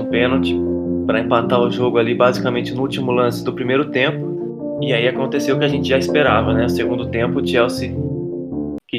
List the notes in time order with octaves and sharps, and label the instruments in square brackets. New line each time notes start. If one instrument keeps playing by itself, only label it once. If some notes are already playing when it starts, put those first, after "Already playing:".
Already playing: [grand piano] C4
F2
F2
F3
C4
F2
F2
A#2
G3
A#1
A#1
A#2
G3
A#1
A#1
A#2
G3
A#1
A#1
F3
A#3
D4
D3
F3
A#3
D4
D3
F3
A#3
D4
D3
F2
F3
C4
F1
F2
F3
C4
F1
F2
F3
C4
F1
D3
F3
C4
D2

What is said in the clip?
um pênalti para empatar o jogo ali basicamente no último lance do primeiro tempo. E aí aconteceu o que a gente já esperava, né? Segundo tempo, o Chelsea, que